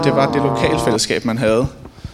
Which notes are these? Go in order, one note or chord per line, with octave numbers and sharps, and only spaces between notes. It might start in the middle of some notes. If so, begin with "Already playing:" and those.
Already playing: G2 D3 E3
A3
F2 A#2
C3
E3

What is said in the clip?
Det var det lokalfællesskab, man havde,